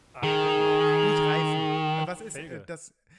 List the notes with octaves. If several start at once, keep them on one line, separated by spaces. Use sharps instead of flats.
D#3 G#4